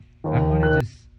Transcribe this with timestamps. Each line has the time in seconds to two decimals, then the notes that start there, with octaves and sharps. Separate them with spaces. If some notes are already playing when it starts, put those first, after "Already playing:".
0.24 D#2 D#3
0.63 D#3 F#6